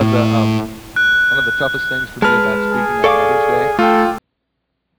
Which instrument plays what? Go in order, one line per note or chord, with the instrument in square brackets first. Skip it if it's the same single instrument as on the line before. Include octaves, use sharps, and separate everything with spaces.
[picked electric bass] A2
[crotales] F#6
[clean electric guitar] G#3 B4 [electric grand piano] A5 F6
[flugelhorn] G#4
[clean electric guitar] A4 D5 F5 [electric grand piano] C#6 D6
[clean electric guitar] A3 [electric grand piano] F4 G5 [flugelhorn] A4